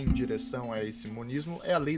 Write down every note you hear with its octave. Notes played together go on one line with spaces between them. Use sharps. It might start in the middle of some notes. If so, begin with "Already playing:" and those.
A#3 C4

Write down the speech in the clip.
em direção a esse monismo é a lei